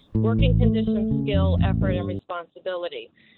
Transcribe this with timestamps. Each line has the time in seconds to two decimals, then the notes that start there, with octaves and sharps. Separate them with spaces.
0.15 A2
0.39 A1
0.63 A3
0.87 A3
1.11 C#3
1.34 F2
1.58 A1
1.81 G2